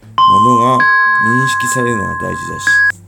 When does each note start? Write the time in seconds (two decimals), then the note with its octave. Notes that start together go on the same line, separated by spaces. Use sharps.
0.18 C6
0.80 G#6
2.67 G#6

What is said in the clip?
ものが認識されるのが大事だし、